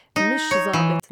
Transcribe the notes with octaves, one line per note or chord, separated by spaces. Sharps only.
D#4
C#5
E3